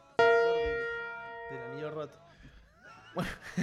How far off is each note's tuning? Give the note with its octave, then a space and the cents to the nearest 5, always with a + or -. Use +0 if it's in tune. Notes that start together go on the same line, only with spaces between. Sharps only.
A#4 +0 F5 -45